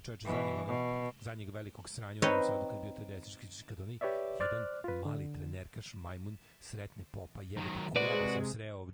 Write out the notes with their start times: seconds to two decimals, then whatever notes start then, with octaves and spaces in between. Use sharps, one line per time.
0.24 B2 E3
0.67 B2
2.22 C4 D#4 B4 C#5 D#5
4.01 G4 B4 C#5 D5 E5
4.40 C5 D5 D6 F6 F#6
4.84 F4 B4
5.05 D3
7.57 D#3 F#3
7.96 C3 G#3 F#4 B4 D5